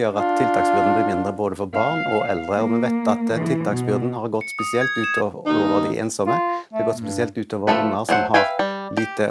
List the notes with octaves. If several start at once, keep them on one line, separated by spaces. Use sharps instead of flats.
D4 F4
F5
A#3
E3
B2
C#7
D#6
G#6
E7
D#2 D#4
F4
A3
G2
F3 G#3 A3 A4 B4
F#3 A3 C5 F#5
B4 E5 F5 G5 G#5
G3
G4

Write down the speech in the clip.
gjøre at tiltaksbyrden blir mindre både for barn og eldre. Og vi vet at eh, tiltaksbyrden har gått spesielt utover de ensomme. Det har gått mm. spesielt utover unger som har lite